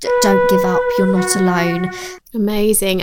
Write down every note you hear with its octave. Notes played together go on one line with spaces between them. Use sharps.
B4
F#4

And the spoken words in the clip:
don't give up. You're not alone. Amazing.